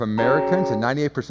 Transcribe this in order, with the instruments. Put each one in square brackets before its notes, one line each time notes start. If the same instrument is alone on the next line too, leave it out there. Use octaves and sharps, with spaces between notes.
[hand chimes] C#4 F#4 G#4 C#5 G5 A#5